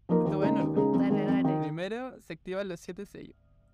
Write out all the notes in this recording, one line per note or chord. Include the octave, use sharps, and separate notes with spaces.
F3 A#3 D#4 A#4
D#2
C#3 G#3 D#4 G#4
D#2
C#3 G#3 D#4 G#4
F2
D#3 G#3
F2
D#3